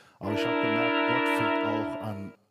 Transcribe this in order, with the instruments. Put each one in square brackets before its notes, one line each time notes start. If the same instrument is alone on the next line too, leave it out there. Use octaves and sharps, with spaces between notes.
[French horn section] D4 E4 A#4